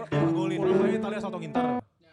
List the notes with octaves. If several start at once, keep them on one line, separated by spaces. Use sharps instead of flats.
D3
E3
F#3
G3
A3
B3